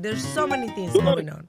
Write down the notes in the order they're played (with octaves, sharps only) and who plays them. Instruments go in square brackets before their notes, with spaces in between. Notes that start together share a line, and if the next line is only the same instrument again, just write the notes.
[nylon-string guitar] C3
C#3
F#4
G5
D#4
A#2
E2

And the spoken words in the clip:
There's so many things going on.